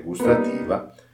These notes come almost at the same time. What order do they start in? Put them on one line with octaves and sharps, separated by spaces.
B3 A#3 D#4 G3